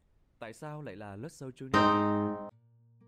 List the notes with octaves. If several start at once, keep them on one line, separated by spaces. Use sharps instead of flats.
G#2 C4 D#4 G5